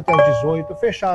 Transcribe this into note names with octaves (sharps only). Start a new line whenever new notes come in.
G#5
C#6
D5